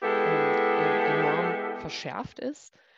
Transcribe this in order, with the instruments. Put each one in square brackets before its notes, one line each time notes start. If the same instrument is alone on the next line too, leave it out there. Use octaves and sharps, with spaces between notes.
[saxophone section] G#3 B3 E4 G4 A4